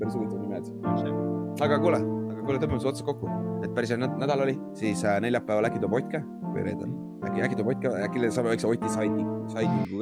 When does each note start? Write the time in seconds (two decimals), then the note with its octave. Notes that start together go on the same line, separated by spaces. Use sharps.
0.03 A2 G3 A#3
0.83 A2 F3 A3 D4 F4
1.63 A2 A3 D#4
2.42 A#2 A3 D4
3.23 A2 F3 A3
4.02 D#3 G3 D4 F4
4.82 F3 C4 D#4
5.62 D#3 G3 A#3 F4
6.42 F3 A3 D4
7.22 A#2 G3 C4 F4
8.02 F3 C4 D#4
8.82 A2 A3 D#4
9.61 C3 F3 A3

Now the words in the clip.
päris huvitav nimed. aga kuule, aga kuule, tõmbame su otsa kokku, et päris hea nädal oli, siis äh, neljapäeval äkki toob Ott ka? Või reedel mm., äkki, äkki toob Ott ka, äkki saame väikse Oti saidingu, saidingu